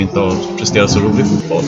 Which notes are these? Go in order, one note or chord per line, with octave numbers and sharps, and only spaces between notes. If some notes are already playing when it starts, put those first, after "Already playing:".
F3
G3
C3
G2
G#2